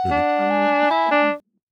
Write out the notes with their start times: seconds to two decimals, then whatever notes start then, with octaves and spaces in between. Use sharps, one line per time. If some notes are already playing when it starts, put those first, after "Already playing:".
Already playing: F#5
0.11 D4
0.51 G#5
0.90 E4
1.11 D4